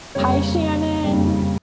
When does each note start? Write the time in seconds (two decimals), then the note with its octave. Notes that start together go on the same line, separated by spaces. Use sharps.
0.15 F2 C#3 G3 A#3 C#5
1.04 F2 C#3 G3 A#3